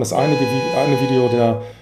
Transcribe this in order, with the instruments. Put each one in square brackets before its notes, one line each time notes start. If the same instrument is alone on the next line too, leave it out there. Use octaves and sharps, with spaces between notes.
[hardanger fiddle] B4 G#5